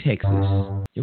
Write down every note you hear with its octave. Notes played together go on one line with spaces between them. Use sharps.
G2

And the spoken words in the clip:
Texas, you